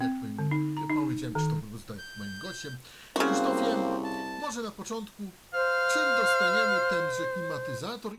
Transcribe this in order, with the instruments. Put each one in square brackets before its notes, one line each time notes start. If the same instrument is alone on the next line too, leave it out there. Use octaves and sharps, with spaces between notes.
[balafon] C4
D3
D#4
A#5
D#4
D#3
[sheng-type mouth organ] G6
[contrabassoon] C2 [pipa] C#3 F#4 [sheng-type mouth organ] A#3 C4 C5
[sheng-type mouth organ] A5
[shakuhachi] C5 [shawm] F5